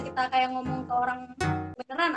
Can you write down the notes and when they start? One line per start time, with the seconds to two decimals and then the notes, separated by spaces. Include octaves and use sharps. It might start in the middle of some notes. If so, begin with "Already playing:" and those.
Already playing: F2 D#3 G#3 F4
0.65 F2 D#3 G#3
1.40 F#2 D#3 F#3 F#4